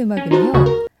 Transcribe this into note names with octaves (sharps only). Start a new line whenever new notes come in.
C#4
D#4 F4 F#4 C5 A5
G1 D2 C#3 F#4 C#6
A#4